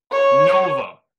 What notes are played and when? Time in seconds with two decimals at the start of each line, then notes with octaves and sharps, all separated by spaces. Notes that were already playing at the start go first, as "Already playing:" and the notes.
0.12 C#5